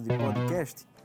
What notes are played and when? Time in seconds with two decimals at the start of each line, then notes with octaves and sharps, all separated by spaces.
0.10 B2
0.19 A#2
0.27 G#2
0.35 B2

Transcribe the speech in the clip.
de podcast?